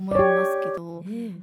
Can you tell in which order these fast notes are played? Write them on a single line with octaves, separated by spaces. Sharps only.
D5 C#5 G4